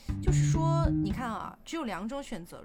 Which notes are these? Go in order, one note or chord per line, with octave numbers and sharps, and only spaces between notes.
G2
D3
D3
D#3
F3